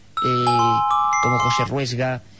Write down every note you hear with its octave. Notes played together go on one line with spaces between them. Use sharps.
E6
G#5
C6
D6
C7
C6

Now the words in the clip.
eh, como José Ruesga,